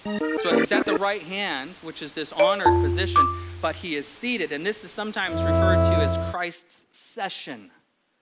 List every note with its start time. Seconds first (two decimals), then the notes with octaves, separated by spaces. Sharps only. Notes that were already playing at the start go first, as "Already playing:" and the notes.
0.05 G#3 A#5
0.21 D#4 A#4
0.38 A4 G5
0.51 A#3 C#4 G4 A#4 B4 D5
0.73 C4 D4 E4 F#4
0.86 D#4 G#4 A4
2.40 D5
2.66 F2
3.16 D6
5.29 F2 E4